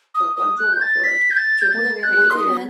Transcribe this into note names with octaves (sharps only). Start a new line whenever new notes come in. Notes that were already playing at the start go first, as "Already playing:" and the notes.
D#6
D#6
F#6
G6
A6
B6
G6
A6
G6
A6
F#6
C6
D#6